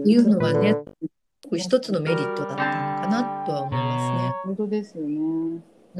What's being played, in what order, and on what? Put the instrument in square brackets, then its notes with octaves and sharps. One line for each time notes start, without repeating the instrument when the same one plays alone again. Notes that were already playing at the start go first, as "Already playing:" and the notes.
[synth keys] A#2 B4
[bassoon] D3
[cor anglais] G3 [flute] F#4 [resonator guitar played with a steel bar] A#4
[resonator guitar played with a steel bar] D3 C4 A5 [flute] G5
[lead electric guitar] B2 [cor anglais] C#5 [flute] A#5